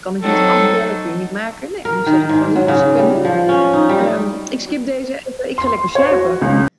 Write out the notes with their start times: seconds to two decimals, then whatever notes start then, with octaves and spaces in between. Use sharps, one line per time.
0.22 F#3 C4 D#4 A4
1.85 A#4
2.06 D#3
2.29 G#2
2.56 F#3
2.68 C#3
2.98 G3
3.25 F3
3.49 C#4
3.73 D#4
3.89 G3
5.58 C6
5.95 C#5
6.11 F#4
6.42 C#2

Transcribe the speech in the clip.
kan ik niet afbellen, kun je niet maken. Nee, nu zeg ik gewoon, jongens, ik ben moe. Ehm, ik skip deze, ik ga lekker slapen.